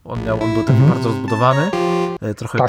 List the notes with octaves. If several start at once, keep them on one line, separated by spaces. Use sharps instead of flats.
A#1
E4
C3
A5
C#5 A#5
F3 F4 G4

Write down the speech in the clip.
On, miał, on był taki mhm. bardzo rozbudowany. E, trochę tak.